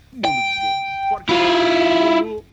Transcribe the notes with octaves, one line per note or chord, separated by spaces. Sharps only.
G5
E4 F4